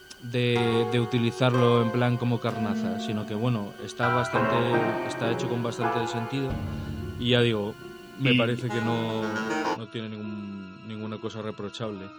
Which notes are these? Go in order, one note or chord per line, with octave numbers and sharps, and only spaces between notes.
F#4 G#4 A#4
F3 C5
A3 A#3
E5 G5 B5 F6 F#6
E2 C3 A3 G#4 C5 C#5
G#5 A#5
C3 F3 D#4 G5
E3 F#3
F4 A4 B4 G#5 D6
F#1 D2 G#2 D#3
G#3
E3
A3
A2
A2
D#3
F2